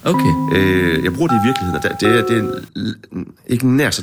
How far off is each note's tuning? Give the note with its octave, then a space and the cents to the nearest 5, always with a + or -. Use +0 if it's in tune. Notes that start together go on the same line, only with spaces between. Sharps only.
D#3 +0 C4 -5 B5 -10
G5 +35 E6 +30
F#4 +0 C5 +0 E6 +0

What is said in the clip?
Okay. Øh, jeg bruger det i virkeligheden, og der, det, er, det er ikke nær så